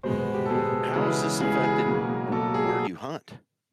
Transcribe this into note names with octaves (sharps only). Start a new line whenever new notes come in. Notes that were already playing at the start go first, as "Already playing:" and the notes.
B2 G#3 B3 C5
G4
A4
B2 G#3 B3 G#4
C#3 E3 G#3 B3
C#3 E3 G#3 B3 G#4
G#4
B2 F#3 A#3
B2 F#3 A#3 A4
G#4